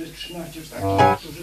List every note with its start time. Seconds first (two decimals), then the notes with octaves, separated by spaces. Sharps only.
0.80 G2
0.98 F#3 G3 G#5